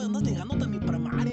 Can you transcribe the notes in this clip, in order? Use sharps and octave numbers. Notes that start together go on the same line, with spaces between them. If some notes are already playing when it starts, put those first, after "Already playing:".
Already playing: G#3
F2 C#3
F2 C#3 A#3
G#3
F2 C#3 A#3
C#3 A#3